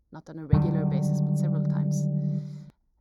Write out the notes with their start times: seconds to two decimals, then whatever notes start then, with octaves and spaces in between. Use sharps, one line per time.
0.53 D3 D#3 F#3 G3